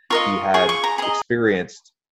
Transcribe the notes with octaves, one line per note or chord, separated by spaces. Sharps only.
F4 A#4 D#5 C#6
F4 G#4 C#6
C#6
A#5
G#4 D#5 A#5